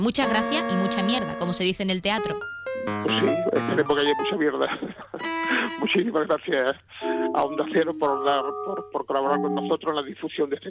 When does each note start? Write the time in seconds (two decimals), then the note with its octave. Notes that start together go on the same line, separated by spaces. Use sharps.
0.22 A#3 C#5
2.18 G#4
2.41 F6
2.66 C5
2.87 G#2
3.08 A2
3.28 E5
3.55 A#2
3.71 C#3
3.86 D6
4.06 A5
4.19 G#4
5.20 E4 B5
7.01 C4 E4 F4 G#4 E5 A5
7.35 D#5 C#6
7.50 D#4
8.03 G#4 F#5 D6 D#6
9.23 F#3 D4 G#4 F#5 G5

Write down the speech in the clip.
Muchas gracias y mucha mierda, como se dice en el teatro. Pues sí, esperemos que haya mucha mierda. Muchísimas gracias a Onda Cero por, dar, por, por colaborar con nosotros en la difusión de este